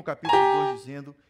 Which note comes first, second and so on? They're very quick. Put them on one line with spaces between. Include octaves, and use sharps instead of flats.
G#5 A#5 G4